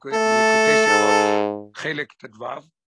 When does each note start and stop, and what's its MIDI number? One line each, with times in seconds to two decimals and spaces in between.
0.13 0.88 57
0.13 1.38 69
0.88 1.66 44